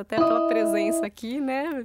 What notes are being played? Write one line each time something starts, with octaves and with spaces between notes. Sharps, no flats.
E4 D#5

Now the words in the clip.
Até pela presença aqui, né?